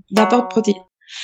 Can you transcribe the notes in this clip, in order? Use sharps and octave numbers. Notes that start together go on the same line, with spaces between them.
F#3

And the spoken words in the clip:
d'apport de protéines.